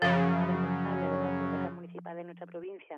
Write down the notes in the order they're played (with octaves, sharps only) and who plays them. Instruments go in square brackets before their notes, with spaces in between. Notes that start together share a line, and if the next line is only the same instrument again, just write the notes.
[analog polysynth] F#2 C#3 [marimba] F3